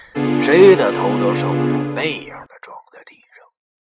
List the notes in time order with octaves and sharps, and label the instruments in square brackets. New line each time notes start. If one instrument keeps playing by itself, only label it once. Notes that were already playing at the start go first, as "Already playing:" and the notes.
[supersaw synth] C#3 B3 D4 F4 G#4 A4